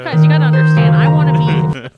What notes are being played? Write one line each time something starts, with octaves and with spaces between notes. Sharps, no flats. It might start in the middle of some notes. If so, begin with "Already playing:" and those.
D#3
C5
F#1
A#5
F#3